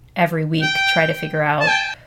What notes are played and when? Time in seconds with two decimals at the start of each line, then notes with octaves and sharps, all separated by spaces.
0.62 G5
1.61 A5
1.69 G5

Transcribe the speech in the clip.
every week try to figure out